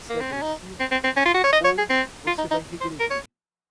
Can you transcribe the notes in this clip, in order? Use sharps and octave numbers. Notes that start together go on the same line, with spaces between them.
A#3
C4
C#4
D#4
C4
C4
C4
C#4
F4
F#4
C#5
D#5
C#5
G#4
C4
F4
D#4
D#4
C5
A#4
C#5